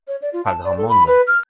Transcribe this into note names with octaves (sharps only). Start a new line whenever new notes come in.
C#5
D5
F4
A5
D5
A4
B5
B4
F6